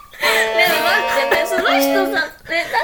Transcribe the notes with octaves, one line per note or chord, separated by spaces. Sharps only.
A3 D5
E5
A#3 D#5
D5
C5
C#5
E5
E5
C#4 F5
E5